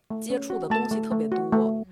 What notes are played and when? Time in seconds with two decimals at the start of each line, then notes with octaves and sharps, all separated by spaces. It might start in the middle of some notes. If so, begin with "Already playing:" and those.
0.10 A3
0.30 C#4
0.50 F#4
0.70 A3 A5
0.91 A3
1.12 A3
1.32 F#4
1.52 A3